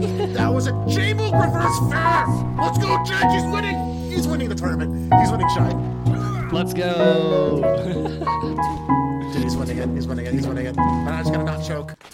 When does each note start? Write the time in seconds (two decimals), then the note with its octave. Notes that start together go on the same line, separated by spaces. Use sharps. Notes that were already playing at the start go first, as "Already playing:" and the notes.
Already playing: G#1 F#3
0.38 G#1
0.86 G#1
1.32 B1 E5 G#5
1.64 A#5 C#6
1.81 B1
1.95 C#6
2.05 B5
2.15 A#5 C#6
2.27 B1
2.58 G#5 B5
2.75 B1
2.90 G#5 B5
3.22 E2 F#5 A#5
3.70 E2
4.16 E2
4.64 E2
5.11 B1 F#5 A#5
5.43 G#5 B5
5.59 B1
6.06 B1
6.53 F#3
6.99 F#3 B4 D#5
7.31 C#5
7.47 D#2
7.63 C#5 E5
7.95 D#2
8.27 A#5 C#6
8.42 D#2
8.58 G#5 B5
8.89 C#3 G#5 B5
9.36 E2
9.84 E2
10.31 C#3
10.78 E2 G#5 B5
11.25 D#3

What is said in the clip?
that was a J-Mook reverse fair. Let's go, Jake. He's winning. He's winning the tournament. He's winning Shine. Let's go! Dude, he's winning it. He's winning it. He's winning it. And I just gotta not choke.